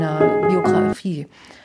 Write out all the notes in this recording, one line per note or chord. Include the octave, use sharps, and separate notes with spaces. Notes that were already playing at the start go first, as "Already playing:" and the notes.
Already playing: E3 G#4
D#4 G#4
G#4
G#2 F#4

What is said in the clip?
der Biografie.